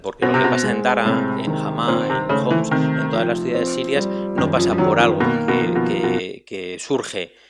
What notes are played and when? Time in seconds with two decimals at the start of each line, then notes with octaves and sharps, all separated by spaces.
0.22 B2 C4
0.34 C3
0.44 B2
0.63 G#3
1.05 A2 C3
1.47 D#3
1.88 A#2 C4
2.10 C3
2.29 C#3 A3
2.51 E3
2.71 C3 D#3
3.13 F3
3.55 C4
3.96 G3
4.37 F#2 D#3
4.58 F3
4.73 F3
4.78 D#3 F#3
5.00 F3
5.20 B2 A#3
5.48 B2
5.61 F3
5.75 B2
6.04 B2